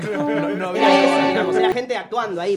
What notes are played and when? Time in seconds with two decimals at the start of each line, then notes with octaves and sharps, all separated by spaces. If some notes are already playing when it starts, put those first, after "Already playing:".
0.13 D4
0.77 C#4 G4 D5 F#5 A5
1.42 F#4